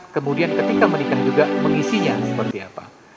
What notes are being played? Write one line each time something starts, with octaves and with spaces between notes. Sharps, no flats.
G3 B3 D4 G4
B2 A3 C#4 F#4